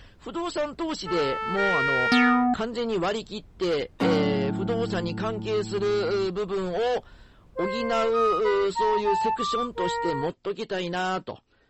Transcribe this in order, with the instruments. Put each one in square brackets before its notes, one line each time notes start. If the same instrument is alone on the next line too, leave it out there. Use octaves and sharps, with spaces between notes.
[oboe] A4
A#4
[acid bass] B3
[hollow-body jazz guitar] A2 F#3 C#4 A#5
[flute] C5
D#6
B4
A#5
A5
D6
A#4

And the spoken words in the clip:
不動産投資でもうあの、完全に割り切って、えー、不動産に関係する部分を補う、そういうセクションとして持っときたいなと。